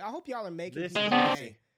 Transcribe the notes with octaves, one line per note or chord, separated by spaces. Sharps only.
G#3
B3 C4 D4